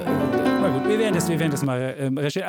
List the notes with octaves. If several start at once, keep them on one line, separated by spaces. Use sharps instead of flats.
G2 D3 A3 C4
D4
F#4
C4
C4
F#4
F#2 E3 A3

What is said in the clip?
Äh, der Na gut, wir werden das, wir werden das mal ähm, recherchieren.